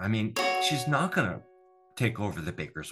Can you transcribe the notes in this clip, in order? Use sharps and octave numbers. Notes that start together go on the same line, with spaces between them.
F#4 C#5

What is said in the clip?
i mean she's not going to take over the baker's